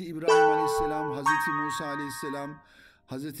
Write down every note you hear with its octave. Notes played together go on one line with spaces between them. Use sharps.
A4 G5 A5 B5 C#6 F#6
A#5 C#6 D#6 G6 G#6 A#6